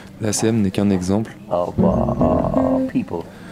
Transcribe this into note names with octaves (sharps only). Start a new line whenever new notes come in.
A2 F#3 G#3 A3
C2 A#2
D#1 F2 D3 B3
F1
C4